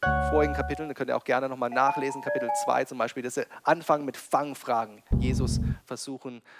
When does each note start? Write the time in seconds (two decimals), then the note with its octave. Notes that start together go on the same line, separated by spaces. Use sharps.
0.03 D2 C#5 F#5 F#6
1.72 F5
1.88 A5
2.10 A#5
2.27 D5
2.49 G#5
5.12 F1 C#2 A#2 G3